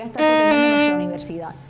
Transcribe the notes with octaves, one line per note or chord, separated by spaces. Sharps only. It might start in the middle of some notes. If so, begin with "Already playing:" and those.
D#4
D4